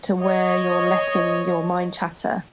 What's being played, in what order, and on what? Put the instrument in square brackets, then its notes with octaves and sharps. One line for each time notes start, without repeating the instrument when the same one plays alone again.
[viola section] C#5 D#5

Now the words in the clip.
to where you're letting your mind chatter